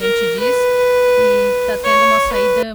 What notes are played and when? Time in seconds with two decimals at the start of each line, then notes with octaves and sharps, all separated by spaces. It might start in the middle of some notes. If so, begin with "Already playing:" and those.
Already playing: A#4
0.39 B4
1.84 C#5
2.31 B4